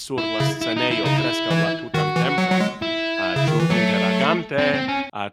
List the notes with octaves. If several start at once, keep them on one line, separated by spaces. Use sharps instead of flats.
E4
C#3
E4
D#4
E4
C#3 D#4
E4
E3
D#3 F#4
E3
F#3
F#3
G#3
E4
C#3
D#3
E3
F#3 A3
C4
C4
C#4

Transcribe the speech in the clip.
sur la scenejo preskaŭ la tutan tempon, uh, ĉu interagante, uh,